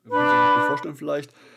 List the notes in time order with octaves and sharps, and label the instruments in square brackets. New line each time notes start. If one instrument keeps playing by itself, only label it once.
[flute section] D4 B4 B5